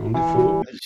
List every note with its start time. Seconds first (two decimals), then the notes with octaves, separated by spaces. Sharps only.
0.14 E3
0.35 G3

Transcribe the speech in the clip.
Onde for,